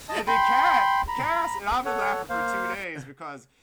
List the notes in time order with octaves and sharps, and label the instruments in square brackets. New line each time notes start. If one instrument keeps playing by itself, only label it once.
[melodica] D#5 A5
G5 B5 C6
A#5 B5
A4 C#5 F#5
A#3 C5 F5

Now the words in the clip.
And then Cat, Cass, and I've been laughing for two days because